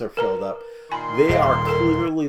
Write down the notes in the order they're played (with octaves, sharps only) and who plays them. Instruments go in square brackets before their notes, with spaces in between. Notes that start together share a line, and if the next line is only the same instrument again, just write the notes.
[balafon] A#4 B4 A#5
[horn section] A#2 D#3 C6 [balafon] G#5 B5
[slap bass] D#1 [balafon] G#4 D#5 F5
[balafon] A4 A#4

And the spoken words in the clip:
are filled up. They are clearly